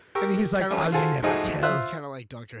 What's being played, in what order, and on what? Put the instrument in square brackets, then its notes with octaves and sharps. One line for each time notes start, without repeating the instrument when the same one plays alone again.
[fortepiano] G4 A#4 C#6 E6
F3 A3 C#4
F4 F#4 G#4 A4 C5
G#2 F3 A3 D#4 F#4 G#4
F4 C5 E5 F#6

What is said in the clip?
And He's like, kinda "I'll never he- tell." He's kind of like Dr.